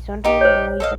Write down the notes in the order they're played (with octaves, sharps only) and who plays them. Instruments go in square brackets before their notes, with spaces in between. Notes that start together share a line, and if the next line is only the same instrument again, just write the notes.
[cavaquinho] D#4 G4
[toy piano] C5 C#5
[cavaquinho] A4 D#5 F5